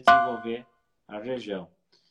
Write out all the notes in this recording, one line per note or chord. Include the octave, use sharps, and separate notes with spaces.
F5 C6 D6 F#6